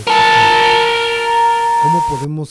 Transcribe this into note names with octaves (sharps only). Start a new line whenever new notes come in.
A#4 A5